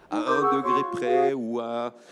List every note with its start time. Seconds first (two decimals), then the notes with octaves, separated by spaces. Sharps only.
0.11 D#4
0.28 A#4 C6 D6 G6
0.40 G#4 F#5 C#6 E6
0.64 F#4 C#5 C6 C#6
0.82 F4
1.04 F#4 G#4 F5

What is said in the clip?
à un degré près ou à